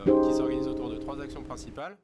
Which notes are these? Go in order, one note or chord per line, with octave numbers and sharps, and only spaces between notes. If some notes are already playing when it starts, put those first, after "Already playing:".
C#4 D#4 G4 G#4 C5